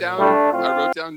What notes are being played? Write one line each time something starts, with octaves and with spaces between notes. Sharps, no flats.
A2 G3 A3 D4
A2 F3 C4 F4